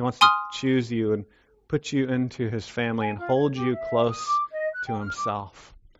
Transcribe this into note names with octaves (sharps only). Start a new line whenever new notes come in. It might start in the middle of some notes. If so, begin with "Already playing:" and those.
G#5 C6 D#6 F6
G#5
F4
C#5
G4
E5
D#6
D6
D#5
F#6
G5
F6
D6